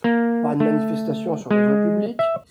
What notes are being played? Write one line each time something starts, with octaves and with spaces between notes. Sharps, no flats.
A#3
A3
G#3
E5